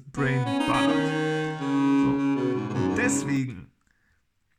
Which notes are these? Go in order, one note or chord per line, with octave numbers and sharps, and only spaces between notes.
B3
C#4
D#4
C#4
D#3
C#3
C#3
B2
G#2
G#2
F#2
G#2
C#3